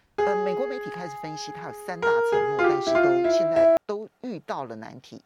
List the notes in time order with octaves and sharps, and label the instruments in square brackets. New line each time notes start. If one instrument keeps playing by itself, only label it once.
[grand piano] G#4
A#4
G#4
F4
G4
E4
F4
E4
E4